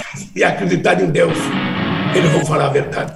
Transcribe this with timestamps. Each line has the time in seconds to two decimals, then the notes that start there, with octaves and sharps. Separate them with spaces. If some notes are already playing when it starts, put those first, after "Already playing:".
1.30 C#3 F#3 A#3 C#4 D#4 G#4
1.52 F#3 G3 A#3 B3
1.76 G#2 B2 F3 A3 C#4 E4
1.91 G2 D#3 F#3 D4
2.06 D3 G#3 D4 D#5 E5
2.22 C#5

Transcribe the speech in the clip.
e acreditar em Deus, eles vão falar a verdade.